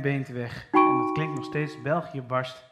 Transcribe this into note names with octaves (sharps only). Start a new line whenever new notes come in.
D#4 F#4 G5 B5 C#6 D7